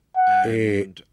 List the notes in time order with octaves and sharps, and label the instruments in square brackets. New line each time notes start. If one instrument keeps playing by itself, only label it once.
[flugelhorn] F#5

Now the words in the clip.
E